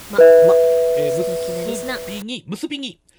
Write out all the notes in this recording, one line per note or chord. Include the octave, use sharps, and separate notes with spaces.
B4 E5